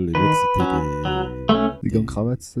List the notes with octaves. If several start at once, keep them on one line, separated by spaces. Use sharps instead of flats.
D#3 B4
F#3 C#4
F#3
A3 C#4